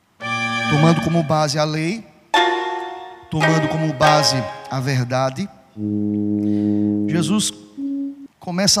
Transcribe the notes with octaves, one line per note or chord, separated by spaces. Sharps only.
A#2 D5 G5 D6 G#6
A#3 F4 F#4 A5
D#4 G4 G#4
G#3 C#4 G5
G#2
C#4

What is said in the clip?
Tomando como base a lei, tomando como base a verdade, Jesus começa